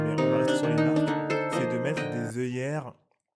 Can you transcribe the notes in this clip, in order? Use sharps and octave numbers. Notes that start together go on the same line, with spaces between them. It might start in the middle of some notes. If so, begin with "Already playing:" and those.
Already playing: D#3 A#3 F4
C3 D#4
D4
D#3 A#3
D#4
D4
D3 D#4
A4 C5
F3 A#3 C5 D#5
D3 D#5 G5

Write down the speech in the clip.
mais on va rester sur les marques, mm. c'est de mettre des œillères